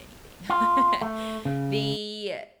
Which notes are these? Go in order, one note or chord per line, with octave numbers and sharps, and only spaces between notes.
F4
A3
C#3